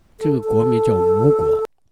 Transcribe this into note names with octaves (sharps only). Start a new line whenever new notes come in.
A4
A4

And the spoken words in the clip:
这个国名叫吴国，